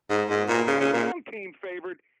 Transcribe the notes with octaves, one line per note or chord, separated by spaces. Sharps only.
G#2
G#2
A#2
C#3
C#3
A#2